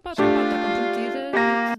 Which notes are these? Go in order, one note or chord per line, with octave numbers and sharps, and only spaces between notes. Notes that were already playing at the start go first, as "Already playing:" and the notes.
A3 D4 F4 G4
A#3 G4 A#6